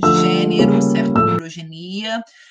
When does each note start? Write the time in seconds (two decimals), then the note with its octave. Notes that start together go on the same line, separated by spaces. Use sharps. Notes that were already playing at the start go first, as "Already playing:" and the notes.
0.03 D3 F3 A3 E6
0.59 C#3 G3 A#3 C#4
1.15 A2 F3 A3 E6